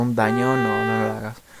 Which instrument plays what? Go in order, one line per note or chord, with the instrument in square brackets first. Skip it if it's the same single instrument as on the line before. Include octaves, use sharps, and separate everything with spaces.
[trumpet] G4